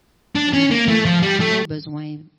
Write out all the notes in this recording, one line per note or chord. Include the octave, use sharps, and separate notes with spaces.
D4
C#4
A#3
A3
F3
G3
A3